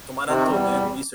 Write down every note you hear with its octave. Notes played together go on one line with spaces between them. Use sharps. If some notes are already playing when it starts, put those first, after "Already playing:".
C3 D#3 C4
E2 G3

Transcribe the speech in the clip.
tô maratonando isso,